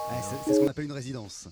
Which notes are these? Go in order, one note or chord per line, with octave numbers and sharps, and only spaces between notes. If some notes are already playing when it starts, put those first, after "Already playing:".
Already playing: A#4 D#5 G#5 C#6
D#4 G#4 C#5